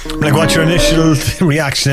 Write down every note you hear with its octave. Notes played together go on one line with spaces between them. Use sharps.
D#3
G#2
G3 C#4 C#5
C4
D#3 D4 D5